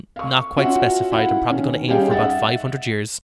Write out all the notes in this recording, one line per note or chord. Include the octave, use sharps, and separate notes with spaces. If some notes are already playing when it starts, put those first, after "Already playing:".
F5 C#6
C#4 F4 F#4 E5 F#5
E4 F5 F#5
D#3 C#4
G3 C#4 D#4 G#4 F5 G5
D#5 E5 F#5 A6